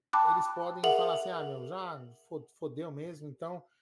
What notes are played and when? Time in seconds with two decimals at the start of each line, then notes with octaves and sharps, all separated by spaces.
0.13 G5 A5 B5 D6 F#6
0.83 G#4 A#4 E5 F#5 F7 F#7